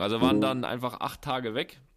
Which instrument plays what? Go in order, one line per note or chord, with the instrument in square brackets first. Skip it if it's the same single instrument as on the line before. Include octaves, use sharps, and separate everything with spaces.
[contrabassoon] F2
G#2